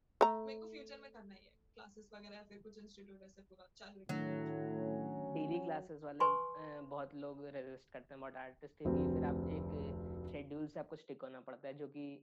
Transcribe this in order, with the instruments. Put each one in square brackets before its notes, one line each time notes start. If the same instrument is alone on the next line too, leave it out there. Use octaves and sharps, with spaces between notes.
[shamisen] A3 A#5
[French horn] A2 [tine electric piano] D#3 A3 D4 [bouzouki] F#3
[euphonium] C#4
[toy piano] B4 G#5 C6 C#6
[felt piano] F1 D2 C4